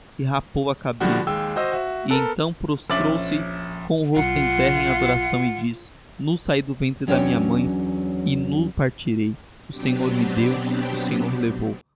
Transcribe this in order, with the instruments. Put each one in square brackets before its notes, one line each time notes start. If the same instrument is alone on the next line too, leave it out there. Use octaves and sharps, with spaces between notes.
[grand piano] A2 D3 F3 G3 F#4
D#2 G#3 G5 E6
F#4 C5 D#5 E6
F#4 E5
B3 A4 A#4
A#1 C#4 E5 D6 A6 F#7
[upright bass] B1 [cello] F4 [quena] F#5
[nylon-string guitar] E2 F#3 C#4 D4 C#5 G5
[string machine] B2 F#3 B3 C4 D4 G4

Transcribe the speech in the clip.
e rapou a cabeça. E então prostrou-se com o rosto em terra em adoração e disse: Nu saí do ventre da minha mãe e nu partirei. O Senhor me deu, o Senhor levou.